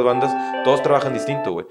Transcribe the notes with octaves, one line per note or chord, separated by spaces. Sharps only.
G5
C4 G4 A5
G5
A5
C5
D5
E5
D4 A4 E5
A5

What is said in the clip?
las bandas, todos trabajan distinto, güey.